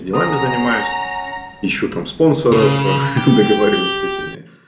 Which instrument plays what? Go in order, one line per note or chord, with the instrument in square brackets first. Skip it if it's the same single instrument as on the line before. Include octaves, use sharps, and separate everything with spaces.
[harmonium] C#4 F#5 [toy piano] A4 [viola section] A#5
[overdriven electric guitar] C#3
G4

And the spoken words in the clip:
делами занимаюсь. Ищу там спонсоров, договариваюсь с этими.